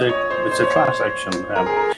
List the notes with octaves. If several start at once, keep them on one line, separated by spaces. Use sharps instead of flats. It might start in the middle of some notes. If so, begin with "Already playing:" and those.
Already playing: A#2 D#5
C#5
C5
C5
C#5
C5
A#4
G#4
A#4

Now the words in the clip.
a it's a class action um,